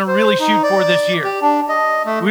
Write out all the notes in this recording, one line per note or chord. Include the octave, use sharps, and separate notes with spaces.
C5
D#4
D5
G4
D4
D#5
A3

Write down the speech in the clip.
to really shoot for this year. We